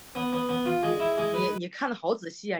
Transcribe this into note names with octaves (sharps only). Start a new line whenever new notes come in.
B3
B3
B3
F4
G#3
E4
G#3
B4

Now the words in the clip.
哎呀，你你看的好仔细啊！